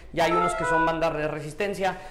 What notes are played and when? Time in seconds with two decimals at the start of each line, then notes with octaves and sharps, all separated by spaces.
0.20 A#5
0.30 A4
0.41 F5
0.51 E5
0.62 B4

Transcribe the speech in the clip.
Ya hay unos que son bandas de resistencia.